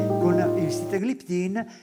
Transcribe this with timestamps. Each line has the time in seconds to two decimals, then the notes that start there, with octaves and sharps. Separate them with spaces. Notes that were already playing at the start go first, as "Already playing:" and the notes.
Already playing: A2 G3 D#4
0.10 G4
0.21 F4
0.32 D#4
0.44 F4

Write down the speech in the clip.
Con il sitagliptin